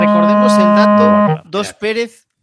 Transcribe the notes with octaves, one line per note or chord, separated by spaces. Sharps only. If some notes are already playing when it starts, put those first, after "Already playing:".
Already playing: G#3
D#3